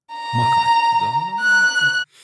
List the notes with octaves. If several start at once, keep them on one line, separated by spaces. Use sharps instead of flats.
A#5
F#6